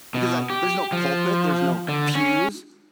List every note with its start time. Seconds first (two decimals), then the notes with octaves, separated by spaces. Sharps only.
0.14 B2
0.50 G4
0.92 F3
1.88 D3
2.15 C#4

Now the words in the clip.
because I, there's no pulpit, there's no pews,